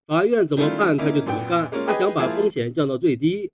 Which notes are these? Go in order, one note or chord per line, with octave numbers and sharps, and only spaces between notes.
D#3 G3 A3 C#4 E4 F4
A#3 C#4 D#4 E4
F#2 A#2 B3 G5
G#3 A#3 C#4 F4 C#5
G4 G#4 B4 D#5 G#5
F3 G#3 A#3 E4 F4 G#4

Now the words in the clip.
法院怎么判他就怎么干，他想把风险降到最低。